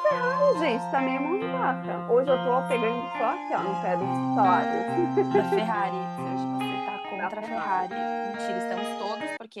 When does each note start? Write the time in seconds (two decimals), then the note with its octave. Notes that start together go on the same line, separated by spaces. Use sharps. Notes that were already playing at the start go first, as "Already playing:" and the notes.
Already playing: F4 C6
0.11 F3
0.55 F3 A#5
0.98 C4
1.42 F3
1.84 F3
2.28 F3 A#5
2.71 F4
3.15 D4 G#5
3.57 F3
4.01 C3 G5
4.45 A#3
4.77 G#5
4.88 C3 G5
5.31 F3
5.74 F3 G5
6.18 C3
6.61 G#4
7.05 D#4
7.48 D#4 G5
7.91 A#3 G5
8.34 A#3 D#5
8.77 G#4
9.21 D#4 D5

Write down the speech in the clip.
Ferrari, gente, tá meio mão de vaca. Hoje eu tô pegando só aqui, ó, no pé dos salários. Da Ferrari. Hoje você tá contra a Ferrari. Ferrari. Mentira, estamos todos, porque